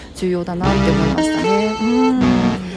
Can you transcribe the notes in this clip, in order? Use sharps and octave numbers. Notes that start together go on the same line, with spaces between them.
C2 C#3 G3
D#4
A4
B1 F#2 B2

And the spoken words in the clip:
重要だなって思いましたね。うん。